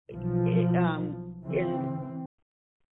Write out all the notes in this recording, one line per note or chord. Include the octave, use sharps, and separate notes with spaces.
B1 E3 F3
C#3 E3 C4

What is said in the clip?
it, um, and